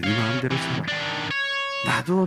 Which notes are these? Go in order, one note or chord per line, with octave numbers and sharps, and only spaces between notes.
C#5 F5
C3 E3
D#3 D4
C#5